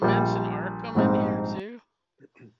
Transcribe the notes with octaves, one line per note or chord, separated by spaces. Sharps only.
A#1 A#2 G3
A#1 G#2 G3 C4 D#4